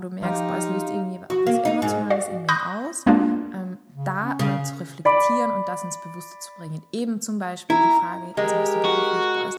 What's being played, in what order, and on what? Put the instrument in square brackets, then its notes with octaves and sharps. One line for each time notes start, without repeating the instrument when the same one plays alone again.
[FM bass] F3 [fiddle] D#4 [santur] F4 G4
[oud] F#4
A#3
D#4
G#2
[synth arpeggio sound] F#4 D5 F5
B5 C#6 D#6 F#6 G6 A#6
G#3 A#3 B3 D4 F4
[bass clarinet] C#3
C#4
[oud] C#3
[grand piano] D5 B5 D6
[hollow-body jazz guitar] E4 [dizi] A#5
[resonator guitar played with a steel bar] G#3 [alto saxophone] G4 [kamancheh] A#4
[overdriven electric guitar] F#4